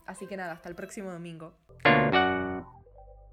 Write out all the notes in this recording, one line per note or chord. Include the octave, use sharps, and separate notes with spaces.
D2 B2 A#3 D4 F4 C#5
F#2 F#4 D5 F#5